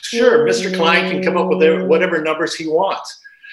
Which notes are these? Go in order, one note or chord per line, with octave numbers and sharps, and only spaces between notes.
A#3
F#3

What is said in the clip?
sure, Mr. Klein can come up with whatever numbers he wants.